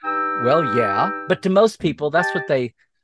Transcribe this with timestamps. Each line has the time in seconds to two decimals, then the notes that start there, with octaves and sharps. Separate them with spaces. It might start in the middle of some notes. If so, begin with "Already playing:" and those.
0.04 G2 D#4 G5 E6
2.15 G4 D#5 G5 A5